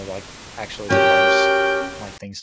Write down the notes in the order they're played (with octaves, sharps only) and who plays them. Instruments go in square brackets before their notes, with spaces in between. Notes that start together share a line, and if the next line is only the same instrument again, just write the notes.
[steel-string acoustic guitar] C#4 G4 [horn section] F#4 A#4 G5